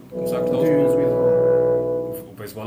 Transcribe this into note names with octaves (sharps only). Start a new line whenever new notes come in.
B1 E3 B4